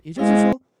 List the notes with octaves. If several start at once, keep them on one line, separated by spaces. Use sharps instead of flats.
G#3 E4 G#4 C5 F5